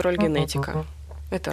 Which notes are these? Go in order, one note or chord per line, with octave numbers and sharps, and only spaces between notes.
G#3
D#3
C#3
D#3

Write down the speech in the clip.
роль генетика. Это